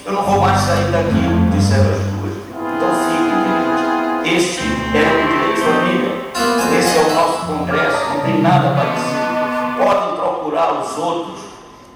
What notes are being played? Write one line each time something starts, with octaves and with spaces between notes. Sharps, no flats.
G1
F2 A3
G2
B3 C4 E4 F4 G#4
D2 B2 C4
E4 G4
A3 C4
F3 B3 C5
A#3 B3 E4 F4
F2 C5 G#5
D#5 F#5 G#5
E4
F2 F3
D6 F6
C#5 D5 A5 A#5 D#6
C3 G3 E4
C#3 E3 F3
B3 D#5 A5 C6 D6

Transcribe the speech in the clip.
Eu não vou mais sair daqui, disseram as duas. Então fiquem, queridas. Este é o direito de família. Esse é o nosso congresso, não tem nada parecido. Podem procurar os outros